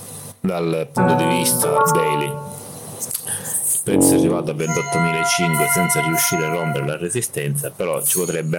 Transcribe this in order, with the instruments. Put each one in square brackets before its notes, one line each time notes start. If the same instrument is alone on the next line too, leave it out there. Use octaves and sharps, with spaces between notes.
[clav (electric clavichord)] B2 F#3 [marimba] A5 F#6
[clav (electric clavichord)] A4 D5
[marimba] A5 C#6 F6
[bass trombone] F#1
[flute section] F5 B5 F6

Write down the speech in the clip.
dal punto di vista daily il prezzo è arrivato a 28.500 senza riuscire a rompere la resistenza però ci potrebbe